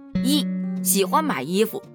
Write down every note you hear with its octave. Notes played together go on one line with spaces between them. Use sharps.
F#3